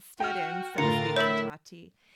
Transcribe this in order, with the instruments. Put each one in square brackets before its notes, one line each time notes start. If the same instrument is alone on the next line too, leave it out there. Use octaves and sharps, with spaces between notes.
[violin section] F#4 [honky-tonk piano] G5 F6
[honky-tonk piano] A2 D3 [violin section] F4 A#4 A6 [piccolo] A#5 [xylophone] C#7
[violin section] E4 [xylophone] A#4 C#5 [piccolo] E5